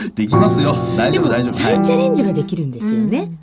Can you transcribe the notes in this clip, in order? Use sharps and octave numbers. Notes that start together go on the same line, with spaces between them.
F1 A#1 F#4 G5 C#6
E3 G3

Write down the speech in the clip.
できますよ。大丈夫、大丈夫。再チャレンジはできるんですよね。